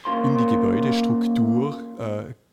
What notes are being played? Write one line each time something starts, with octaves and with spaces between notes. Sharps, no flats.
A#3 C#4 F4 A#4 C5 C6